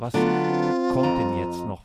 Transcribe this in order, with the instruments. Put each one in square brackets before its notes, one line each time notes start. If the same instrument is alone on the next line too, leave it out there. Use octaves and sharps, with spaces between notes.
[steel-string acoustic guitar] D3 F#3 B3 [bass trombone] A3 [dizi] F4
[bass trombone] C4
[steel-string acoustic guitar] F2 D#5 A#5